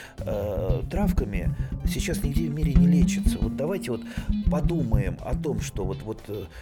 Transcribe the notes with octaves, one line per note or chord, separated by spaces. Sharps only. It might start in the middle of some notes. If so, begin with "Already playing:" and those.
G2
F2
A#2
C3
C#3
G#3
F3
G3
E3
F3
E3
C3
C#3
C3
C#3
F3
G3
G3
A#3
A#3
E3
F3
G3
A#3
A#3
A#3
G#3
F3
E3
C#3
C3
C3
C#3
E3
C#3
C3
C#3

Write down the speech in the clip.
э, травками сейчас нигде в мире не лечится. Вот давайте вот подумаем о том, что вот, вот, э,